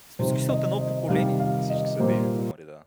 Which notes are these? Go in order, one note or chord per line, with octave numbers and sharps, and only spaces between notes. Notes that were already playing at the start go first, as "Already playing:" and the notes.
C3 D#3 G3 C5
D#5
D#5
C3 D#3 G3 F5
F5
D#5
A#2 G3 A#3 C5